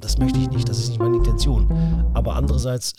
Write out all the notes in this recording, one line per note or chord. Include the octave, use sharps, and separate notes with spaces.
G#1
C4
C3
A#2
F4
F#1
G#1
E3
A#1
B1
C#2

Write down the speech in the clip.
Das möchte ich nicht. Das ist nicht meine Intention. Aber andererseits